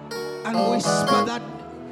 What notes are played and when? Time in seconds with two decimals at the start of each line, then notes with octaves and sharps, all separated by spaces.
0.11 A#4
0.54 F3 G3
0.84 E3 G#3 D5 F#5
1.07 G#2 A#4 C#5 F5 C6